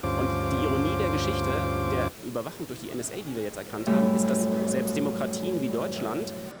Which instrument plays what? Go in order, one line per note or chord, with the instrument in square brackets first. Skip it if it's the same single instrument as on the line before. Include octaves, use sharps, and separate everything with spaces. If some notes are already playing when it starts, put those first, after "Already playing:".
[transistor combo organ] D2 G2 C#4 F4 C5 D6
[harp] F#2 A2 G3 A3 E5